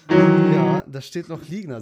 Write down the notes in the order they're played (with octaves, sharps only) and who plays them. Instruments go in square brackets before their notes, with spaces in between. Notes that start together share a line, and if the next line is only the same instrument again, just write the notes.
[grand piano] D#3 E3 F#3